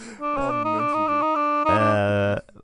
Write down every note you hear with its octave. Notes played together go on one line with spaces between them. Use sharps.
D4
C#4
D4
D#4
D4
D#4
D4
D#4
D4
D#4
D4